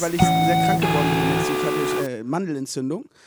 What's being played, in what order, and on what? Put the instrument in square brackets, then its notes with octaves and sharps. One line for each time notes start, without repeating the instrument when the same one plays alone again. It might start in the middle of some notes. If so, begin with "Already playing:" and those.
[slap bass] D1 E3 C#4 [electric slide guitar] F#5
[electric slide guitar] F#4 A4 G#5